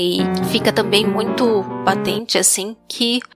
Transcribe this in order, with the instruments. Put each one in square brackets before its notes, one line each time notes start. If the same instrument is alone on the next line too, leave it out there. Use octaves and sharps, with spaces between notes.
[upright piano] F2 [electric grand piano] F#3
[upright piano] C3 D#3
C#3
F#3 A#3
[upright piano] A2 [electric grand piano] G3
[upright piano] F#3 A#3 C#4 E4
B2
G3 B3
[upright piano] C#3 [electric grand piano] G#3